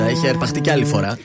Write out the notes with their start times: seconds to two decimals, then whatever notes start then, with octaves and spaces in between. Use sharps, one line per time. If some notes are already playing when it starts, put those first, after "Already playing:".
Already playing: E3
0.50 D3